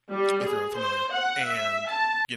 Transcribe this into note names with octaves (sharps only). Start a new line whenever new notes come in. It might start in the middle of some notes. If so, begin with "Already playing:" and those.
G3
G#4
C5
F#5
E5
A5